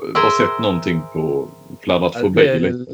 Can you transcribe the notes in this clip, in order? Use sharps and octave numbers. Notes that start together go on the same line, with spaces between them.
G#4 A#4 C5 E5